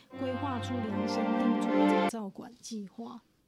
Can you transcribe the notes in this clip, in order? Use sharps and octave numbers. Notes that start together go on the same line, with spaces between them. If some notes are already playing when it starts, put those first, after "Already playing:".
G2 F3 C4
G3 A#3 D4 G4 C5
G3 D4 F4 A4 C5